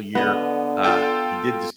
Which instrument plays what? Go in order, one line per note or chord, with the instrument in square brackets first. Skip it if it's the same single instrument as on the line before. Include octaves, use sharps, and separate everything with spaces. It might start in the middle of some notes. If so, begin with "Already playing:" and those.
[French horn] D3 [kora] B3 D#5
[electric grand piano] F4 A4 G5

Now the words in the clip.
year. Uh, he did just